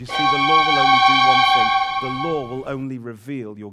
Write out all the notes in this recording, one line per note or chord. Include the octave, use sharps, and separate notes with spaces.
G5 C#6